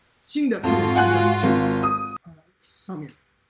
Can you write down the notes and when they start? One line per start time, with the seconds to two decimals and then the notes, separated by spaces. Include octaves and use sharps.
0.64 F2 G#2 F4 F#4
0.96 F#5 G#5 F#6
1.43 G#1
1.83 D#6